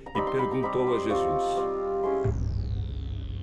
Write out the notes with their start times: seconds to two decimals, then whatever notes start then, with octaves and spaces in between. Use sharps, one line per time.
0.06 A#5
0.15 G3 C4 D#4 B5
0.27 C6
0.39 B5
0.51 A#5
0.63 G3 C4 D#4 B5
0.87 C6
1.10 G3 C4 F4 C#6
1.57 G3 C4 F4
2.03 G#3 C#4 E4 C6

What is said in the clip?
e perguntou a Jesus: